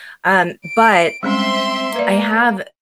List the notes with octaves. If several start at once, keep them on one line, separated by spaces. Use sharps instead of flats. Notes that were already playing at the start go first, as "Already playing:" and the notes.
D7
G3 G#3 C4 C#4 E5 C6
A#3 B4 D5